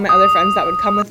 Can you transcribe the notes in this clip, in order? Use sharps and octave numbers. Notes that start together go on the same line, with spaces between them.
D#6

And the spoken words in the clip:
my other friends that would come with